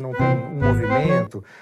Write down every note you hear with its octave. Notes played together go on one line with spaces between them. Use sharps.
B4
C3 E3 C4 C5
G#1 B3 B4
B4
C4 C5
F3 C#5